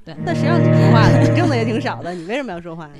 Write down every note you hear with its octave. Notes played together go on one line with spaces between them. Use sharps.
A#2 D#3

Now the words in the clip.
对，那谁让你说话的？你挣的也挺少的，你为什么要说话呢？